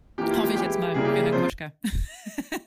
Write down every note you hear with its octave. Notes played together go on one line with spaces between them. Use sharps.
E3 A#3 E4 G4
F4
G4
E3 G#3 E4 G4
C#3 G3 A#3 E4 G#4
G4
G#4
C3 F3 C5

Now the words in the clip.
Hoffe ich jetzt mal für Herrn Koschka.